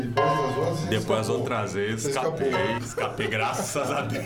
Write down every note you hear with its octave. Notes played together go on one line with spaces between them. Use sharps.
C#5 F5 F#5 A#5 C6
C#5 A#5 E6 C7